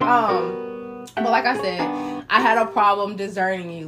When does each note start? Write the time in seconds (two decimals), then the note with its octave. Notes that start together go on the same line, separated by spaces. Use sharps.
0.01 C3 B3 D4 E5 C6
0.28 G3 B3 F#4 A#4 C#5
1.17 A3 G4 E5 F#5 G5
1.55 G#4 C#5
1.79 G2 D#3 B3 D4 G#5 A#5
2.38 G4 A#5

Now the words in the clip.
Um, but like I said, I had a problem discerning you.